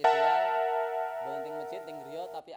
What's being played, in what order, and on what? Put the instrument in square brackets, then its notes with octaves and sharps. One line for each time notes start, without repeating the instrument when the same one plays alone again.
[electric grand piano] A#4 E5 F#5 A5